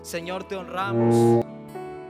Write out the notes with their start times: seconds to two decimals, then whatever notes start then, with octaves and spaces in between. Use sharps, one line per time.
0.83 A#2